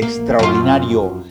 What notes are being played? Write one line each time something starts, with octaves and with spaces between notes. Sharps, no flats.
A#3
F#2 F4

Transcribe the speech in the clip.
extraordinario